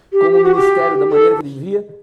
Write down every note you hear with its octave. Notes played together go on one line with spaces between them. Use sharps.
G4
G4
F#4
G4
A4